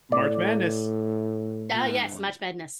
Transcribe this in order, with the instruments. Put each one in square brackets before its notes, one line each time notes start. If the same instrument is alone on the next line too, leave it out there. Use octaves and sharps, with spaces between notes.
[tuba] A2 [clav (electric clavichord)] D5